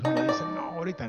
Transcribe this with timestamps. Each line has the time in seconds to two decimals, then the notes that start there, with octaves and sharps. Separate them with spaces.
0.05 D#4
0.17 D#4
0.29 D5